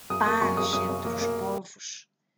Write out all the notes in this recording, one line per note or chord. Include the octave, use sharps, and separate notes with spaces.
F#2 D#6
A#3 D#6
F#2 C#6
F#2 D#6
F#2 D#6
F#2
A#3
A#3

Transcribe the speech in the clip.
paz entre os povos